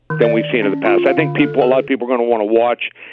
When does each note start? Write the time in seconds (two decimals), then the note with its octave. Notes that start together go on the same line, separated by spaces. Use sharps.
0.10 D#3
0.22 D5
0.62 C#4
0.85 F4
1.06 F5
1.18 D3
1.39 A4
1.62 G#4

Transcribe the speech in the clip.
than we've seen in the past. I think people, a lot of people, are going to want to watch